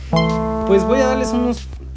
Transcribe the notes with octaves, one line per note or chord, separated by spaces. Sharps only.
E3 A3 C6